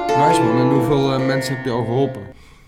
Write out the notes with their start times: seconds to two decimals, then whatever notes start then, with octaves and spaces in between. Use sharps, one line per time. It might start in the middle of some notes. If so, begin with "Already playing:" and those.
Already playing: D4 F4
0.09 A4
0.30 E3
0.75 A#3
1.19 C3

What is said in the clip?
Nice man, en hoeveel mensen heb je al geholpen?